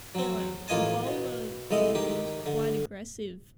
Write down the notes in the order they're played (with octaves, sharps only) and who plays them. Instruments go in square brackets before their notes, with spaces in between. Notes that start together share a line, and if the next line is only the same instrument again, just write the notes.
[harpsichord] F#3 C4
A1 A#3 F4 D#5 G#5 A5
B2
C2 G#3 A3 D#5
D#3 G4
D3